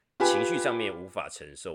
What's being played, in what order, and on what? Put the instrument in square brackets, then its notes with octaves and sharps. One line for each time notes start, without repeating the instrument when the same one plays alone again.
[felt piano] F4 G4 B4 G#5 B5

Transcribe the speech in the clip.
情绪上面无法承受。